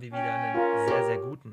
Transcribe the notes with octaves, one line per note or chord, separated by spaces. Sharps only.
C#4 G5
F4 A#4
G4 C#5